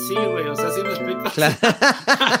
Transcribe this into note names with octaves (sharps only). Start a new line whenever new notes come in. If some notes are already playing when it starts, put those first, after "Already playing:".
Already playing: B2 D5 D6
A3 D5 D6
A3 E5 E6
C5 C6
B2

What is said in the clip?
sí, güey. O sea, ¿sí me explico?